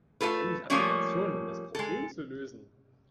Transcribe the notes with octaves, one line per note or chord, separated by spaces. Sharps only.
A3 F4 A4 B4
F3 G3 A3 A#3 C#4 C#5
G#3 A4